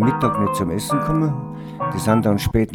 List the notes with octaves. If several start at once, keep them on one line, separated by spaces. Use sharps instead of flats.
D#2 D#3 G#3 B3 A#4
D5
C#5
C5
D#2 D#3 G#3 B3 D5
E2 C3 D#3 B3 C#5
A4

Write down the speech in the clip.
Mittag nicht zum Essen gekommen, die sind dann spät